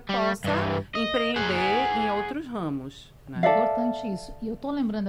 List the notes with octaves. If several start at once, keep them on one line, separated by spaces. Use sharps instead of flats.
G3
G2 E3
D#5
G#4 F#5
A4 D5 E5 F5